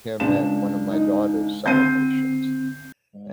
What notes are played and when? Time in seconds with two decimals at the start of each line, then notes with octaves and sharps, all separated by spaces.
0.20 C#2 D4 E7
0.91 D#4
1.66 D3 C4 G6 C7 D#7